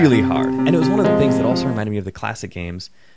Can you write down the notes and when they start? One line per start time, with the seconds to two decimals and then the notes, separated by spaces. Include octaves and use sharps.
0.12 C3
0.36 C3
0.58 C3
0.82 C3
1.04 F3 G#3
1.28 C3
1.51 F3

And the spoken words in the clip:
really hard. And it was one of the things that also reminded me of the classic games